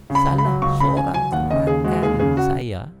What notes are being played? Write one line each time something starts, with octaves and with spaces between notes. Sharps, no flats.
C#3
B5
C#2
B5
F#3
C#2 C#6
C#3 B5
C#2 G#5
F#3 G#5
D#2 F#5
C#3 D#5
D#2 G#4
G#3 F#4
D#2 G#4
C#3 G#4
F#4